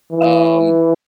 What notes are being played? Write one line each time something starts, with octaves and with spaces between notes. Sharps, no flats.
E3